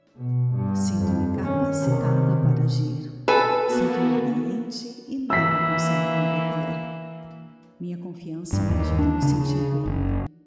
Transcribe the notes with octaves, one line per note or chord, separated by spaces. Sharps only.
B2
G2
F2
D#3 C#4
C3 D#3
B2
A4 B4 G#5
A#3 B3 F#4
E3 A#3 E6 B6
G2
D#2
D4
C#3
F#1